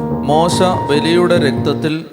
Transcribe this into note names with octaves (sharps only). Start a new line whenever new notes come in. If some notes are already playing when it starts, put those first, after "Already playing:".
Already playing: D#2 D#3 A#3
D#2
A#3 A#5
A#2 A#5
A#2 A#5
A#3 A#5
A#3
A#2
A#2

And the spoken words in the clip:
മോശ ബലിയുടെ രക്തത്തിൽ